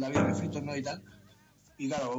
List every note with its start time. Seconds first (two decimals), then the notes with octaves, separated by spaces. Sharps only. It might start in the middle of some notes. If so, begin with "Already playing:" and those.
0.15 G2 A#2 E3 F3 G3 G#3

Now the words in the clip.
David Refritos, ¿no? Y tal. Y claro,